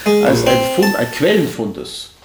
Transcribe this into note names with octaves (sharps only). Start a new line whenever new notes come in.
G#3
A#1
C4
A5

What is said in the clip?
als ein Fund, ein Quellenfundus.